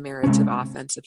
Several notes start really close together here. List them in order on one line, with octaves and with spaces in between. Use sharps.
C#4 C3 G#3